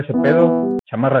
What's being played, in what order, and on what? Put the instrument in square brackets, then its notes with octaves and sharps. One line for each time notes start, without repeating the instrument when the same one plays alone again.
[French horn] E3 [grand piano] B3
[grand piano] B3
G3